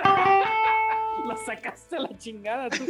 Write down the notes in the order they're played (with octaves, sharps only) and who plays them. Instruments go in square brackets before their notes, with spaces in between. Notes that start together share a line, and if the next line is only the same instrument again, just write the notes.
[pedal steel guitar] G4
F#4
G4
A4